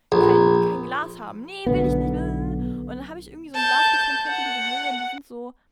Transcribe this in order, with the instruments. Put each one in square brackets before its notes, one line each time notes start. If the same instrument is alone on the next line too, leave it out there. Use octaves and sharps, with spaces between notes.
[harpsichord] A#1
[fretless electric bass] B1 D3 B3
[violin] A5 G6
F#5